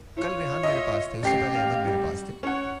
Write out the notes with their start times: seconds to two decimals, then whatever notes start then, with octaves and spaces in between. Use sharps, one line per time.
0.17 F4 C#5
0.63 D#5 E5
1.23 A1 G4 C7
1.54 F5
1.84 G3
2.43 C#4 C#5 F#5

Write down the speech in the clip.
कल रेहान मेरे पास थे, उससे पहले अहमद मेरे पास थे।